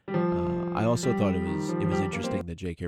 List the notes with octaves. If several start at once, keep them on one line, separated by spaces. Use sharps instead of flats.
G3
F3
G3
D#3
F3
F3
G3
G3
A#3
C4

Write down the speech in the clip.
Uh, I also thought it was it was interesting that J.K.